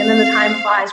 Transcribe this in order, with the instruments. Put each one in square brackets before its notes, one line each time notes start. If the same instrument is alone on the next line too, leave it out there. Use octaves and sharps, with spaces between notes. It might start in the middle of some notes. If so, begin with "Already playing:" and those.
Already playing: [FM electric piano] C4 [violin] F5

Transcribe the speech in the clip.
And then the time flies.